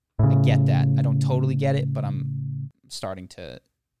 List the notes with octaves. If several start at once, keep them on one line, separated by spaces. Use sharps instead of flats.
A2 C#3